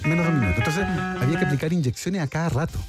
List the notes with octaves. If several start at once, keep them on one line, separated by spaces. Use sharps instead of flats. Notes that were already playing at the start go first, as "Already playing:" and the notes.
D#4
F#3
D#4
G#4
F#3
F#3
F#3
F#3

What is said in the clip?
Menos de un minuto. Entonces había que aplicar inyecciones a cada rato.